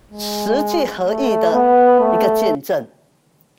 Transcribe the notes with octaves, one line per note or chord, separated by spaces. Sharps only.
G#3
A3
B3
A3